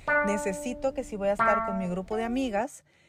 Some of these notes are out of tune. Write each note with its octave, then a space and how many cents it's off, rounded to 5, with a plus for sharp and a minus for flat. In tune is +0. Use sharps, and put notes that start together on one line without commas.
D4 +0
A3 +40
F#4 -15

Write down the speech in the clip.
Necesito que si voy a estar con mi grupo de amigas,